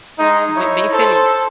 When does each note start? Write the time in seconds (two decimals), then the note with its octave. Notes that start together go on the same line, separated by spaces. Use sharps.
0.19 G#3 D#4
0.56 D#4 E4 C#5
0.93 A4 C5